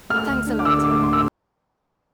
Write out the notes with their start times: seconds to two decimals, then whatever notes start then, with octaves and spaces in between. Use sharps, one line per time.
0.10 A3 F6
0.29 D2
0.47 D4
0.59 D6
0.65 D3 E6
0.84 A3 D6
1.03 D2 C6
1.13 E6